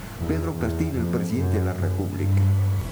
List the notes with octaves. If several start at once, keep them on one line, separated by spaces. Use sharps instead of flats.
E2
E2
F2
F#2
F#2
G2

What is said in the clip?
Pedro Castillo, el presidente de la República.